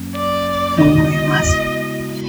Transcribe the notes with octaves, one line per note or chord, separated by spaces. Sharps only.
D5
D#5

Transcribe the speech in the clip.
と思います